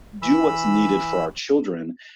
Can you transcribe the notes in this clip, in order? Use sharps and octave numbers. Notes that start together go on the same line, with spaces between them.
E3 B5 E6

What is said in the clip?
do what's needed for our children